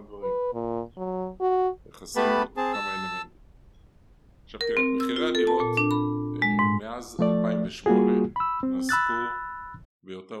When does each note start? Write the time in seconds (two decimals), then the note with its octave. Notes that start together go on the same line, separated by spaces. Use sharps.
0.22 B4
0.53 A#2
0.97 F#3
1.40 F#4
2.16 A3 B3 G4 B4 A5 B5
2.57 C4 G#4 A5
2.73 A5 E6
4.61 A#4
4.77 C4
5.00 E6
5.16 F4
5.35 A4
5.47 A5
5.60 A#2
5.77 D4
5.91 B5
6.42 G#3
6.59 G#2
7.19 F3 A3 D5
7.86 G3 A#3 F4 F#4 G#4
8.36 B5 E6
8.63 C4
8.89 B5 E6 F#6 A6